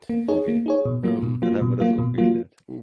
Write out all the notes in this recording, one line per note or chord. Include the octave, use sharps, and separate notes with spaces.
A#3
D#4 G#4 C#5
A#3
D#4 G#4 C#5
B2
F#3 A#3 F4
B2
F#3 A#3 F4
B2
F#3 A#3 F4
B2
F#3 A#3 F4